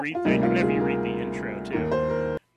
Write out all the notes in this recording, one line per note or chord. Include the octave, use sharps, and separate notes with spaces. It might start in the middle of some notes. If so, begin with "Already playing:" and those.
F4
D2 C3 G3 A#3 D#4
F4
G#4
A#4
D#2 D#3 A#3 A#4
C5
A#4